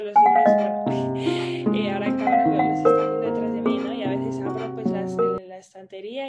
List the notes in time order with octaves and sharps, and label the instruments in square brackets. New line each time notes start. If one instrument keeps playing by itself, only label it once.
[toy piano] G#5
F#5
F5
[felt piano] G#3 [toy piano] D#5
[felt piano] C3
F4
G#3
C4
[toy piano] F#5
F5
[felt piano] D#3
[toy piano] F#5
[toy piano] A#4 [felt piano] C5
[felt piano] A#3
[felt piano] C4 [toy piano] G#4
[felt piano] C3
F#4
F#3
[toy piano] A#4